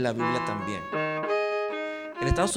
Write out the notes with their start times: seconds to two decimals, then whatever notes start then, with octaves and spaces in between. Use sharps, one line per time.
0.19 E3 C6
0.59 C#5
0.92 D#3
1.26 G#4 D#5
1.70 D#4
2.15 F4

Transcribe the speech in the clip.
la Biblia también. En Estados